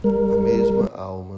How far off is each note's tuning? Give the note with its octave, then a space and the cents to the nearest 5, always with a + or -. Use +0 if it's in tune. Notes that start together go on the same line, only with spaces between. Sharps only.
G3 +40 A#4 +0